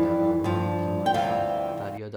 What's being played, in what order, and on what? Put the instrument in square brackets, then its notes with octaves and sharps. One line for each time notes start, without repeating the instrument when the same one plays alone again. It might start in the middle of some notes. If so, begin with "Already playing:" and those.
Already playing: [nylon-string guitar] F2 E3 G3
G2 F3
G5
D2 C3 E3 G3 F5